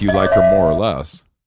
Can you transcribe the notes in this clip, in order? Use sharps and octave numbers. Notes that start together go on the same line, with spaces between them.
D#5
F5
D6
C#5
E5